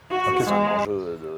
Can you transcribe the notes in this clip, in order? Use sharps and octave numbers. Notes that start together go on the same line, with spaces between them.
F#4
G#3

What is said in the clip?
C'est un enjeu